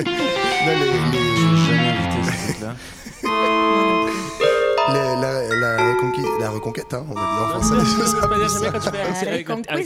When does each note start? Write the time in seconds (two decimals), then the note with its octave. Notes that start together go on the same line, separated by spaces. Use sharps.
0.07 F4
0.20 C5
0.36 G4
0.52 F#5
0.68 F#4
0.93 D#2
1.15 C#5
1.37 E3
1.64 C#4
1.78 F4
1.95 F2
3.25 A3 E4 C6 D#6
4.40 G#4 A#4 C5 D5
4.78 E5 A#5 B5 D#6
5.51 F6 A#6 B6
5.78 F#4 A5
6.24 A4 A#5
7.16 E4 A#5 D6
7.61 D#3 A3 G#4
8.21 G2 D3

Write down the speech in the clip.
non, les, Je suis jamais invité à ce truc-là. Moi non plus. les- la, la, reconquête, hein, on va dire en Non, français. avec